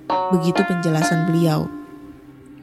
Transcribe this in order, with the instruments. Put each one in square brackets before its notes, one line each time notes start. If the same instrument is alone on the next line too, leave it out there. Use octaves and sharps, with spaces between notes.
[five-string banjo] F#3
F4
F4